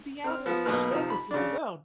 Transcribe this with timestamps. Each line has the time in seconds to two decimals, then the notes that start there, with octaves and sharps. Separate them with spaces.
0.24 C4 F6
0.46 F3 B3
0.65 B1 B2 A#3 B4 F6
0.90 C3 F3 D#4
1.10 B5
1.31 C#3 D4